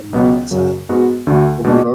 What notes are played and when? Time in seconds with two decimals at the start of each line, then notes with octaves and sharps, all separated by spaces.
0.13 C#2 B2 F#3 B3
0.51 F#2 C#3 F#3
0.89 G#2 G#3 B3 F#4
1.27 D2 D3 A3 D4 F#4
1.64 B2 G#3 D4